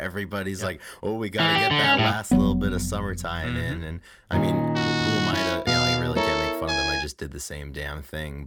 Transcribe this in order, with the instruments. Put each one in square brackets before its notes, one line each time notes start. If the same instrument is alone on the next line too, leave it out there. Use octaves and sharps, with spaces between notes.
[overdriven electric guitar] E3
G4
D3
C#4
A2
[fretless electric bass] F1 F#3 B3
[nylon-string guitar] A#2 D#3 C#4
[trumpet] F#4
[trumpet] C#4 [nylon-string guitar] E4
[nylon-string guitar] B2 [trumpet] F5
[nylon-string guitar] E4 A#4 C#5 [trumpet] A4
[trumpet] G#5